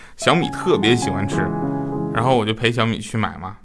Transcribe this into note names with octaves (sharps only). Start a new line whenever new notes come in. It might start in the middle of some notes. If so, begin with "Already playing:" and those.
E5
F#5
C#3 G#5
A5
E3 G#3
F#5
C#3 G#5
E3 G#3
C#3
E3 G#3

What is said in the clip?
小米特别喜欢吃，然后我就陪小米去买嘛。